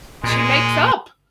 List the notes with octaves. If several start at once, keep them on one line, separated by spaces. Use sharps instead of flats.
A#2 G#3